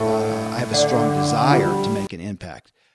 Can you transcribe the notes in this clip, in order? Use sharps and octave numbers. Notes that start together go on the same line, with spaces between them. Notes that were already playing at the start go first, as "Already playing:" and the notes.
Already playing: A2 A3
D3
F3
G3